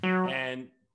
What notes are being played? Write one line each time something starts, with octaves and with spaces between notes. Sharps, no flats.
F#3